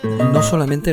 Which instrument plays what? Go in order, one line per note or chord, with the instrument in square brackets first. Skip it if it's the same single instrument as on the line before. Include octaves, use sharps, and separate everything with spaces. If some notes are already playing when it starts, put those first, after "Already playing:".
[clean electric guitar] A2 [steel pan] A4
[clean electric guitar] B2 [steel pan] D#5
[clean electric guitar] A2 [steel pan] D#5